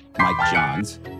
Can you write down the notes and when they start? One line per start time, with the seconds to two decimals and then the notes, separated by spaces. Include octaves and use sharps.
0.19 B5 C6 D6 G6 B6 C7
0.39 G5 A5 F6 A6
0.54 G#5 D6 F6 F#6 C#7 D7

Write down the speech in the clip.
Mike Johns,